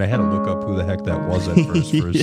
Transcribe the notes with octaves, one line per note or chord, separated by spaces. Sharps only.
G#3 C#4
D#3